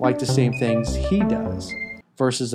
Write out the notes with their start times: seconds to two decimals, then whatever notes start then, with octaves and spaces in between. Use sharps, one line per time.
0.04 D4
0.28 C3
0.53 D#7
0.67 D5
0.87 C2
1.04 D5
1.20 A3
1.46 F#2
1.69 C7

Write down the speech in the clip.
like the same things he does. Versus